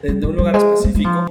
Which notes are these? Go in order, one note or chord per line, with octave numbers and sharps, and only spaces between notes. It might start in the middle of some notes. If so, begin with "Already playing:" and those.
G3
G3
G3
G#3
G#3
G#3
F3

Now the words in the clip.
De, un lugar específico.